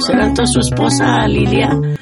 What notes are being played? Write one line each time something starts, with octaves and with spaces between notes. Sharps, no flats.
B3
C#2 C#4
C#2 B3
B2
B2
D4
B2 C#4
B2 D4
C#2
B2
B3
D2 C#4
D3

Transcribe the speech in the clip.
Pues era entonces su esposa Lilia